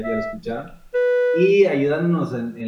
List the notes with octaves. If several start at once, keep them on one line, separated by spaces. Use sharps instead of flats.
E5
B4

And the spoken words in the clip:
ya lo escucharon. Y ayudándonos en, en